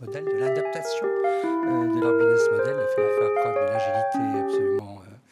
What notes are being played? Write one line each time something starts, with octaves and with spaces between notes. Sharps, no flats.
G4
G4
E5
G#5
A#4
G4
F5
E4
E4
E4
A#4
A#4
G#4
C5
C5
G#4
G#4
F5
C#5
G5
G5
C#4
G4
G4